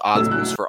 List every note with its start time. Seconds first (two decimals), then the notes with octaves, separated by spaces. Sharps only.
0.15 A2 F#3 E6
0.31 F#6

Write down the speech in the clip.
odds boosts for